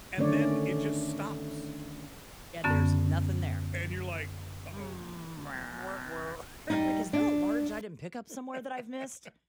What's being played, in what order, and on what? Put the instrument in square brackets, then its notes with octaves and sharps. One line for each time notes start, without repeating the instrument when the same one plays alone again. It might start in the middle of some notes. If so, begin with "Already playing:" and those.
[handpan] D3 D#3 A3 C#4 C#5 D5
[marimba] F#2 D3 B3 C#4 A5
[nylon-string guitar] G3 D#4
D4